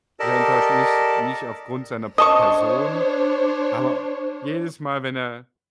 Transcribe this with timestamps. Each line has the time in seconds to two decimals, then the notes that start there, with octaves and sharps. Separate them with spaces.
0.20 G4 A4 A#4 D5 D#5 A5
2.18 D4 C5 C#5 D#5 A5 C#6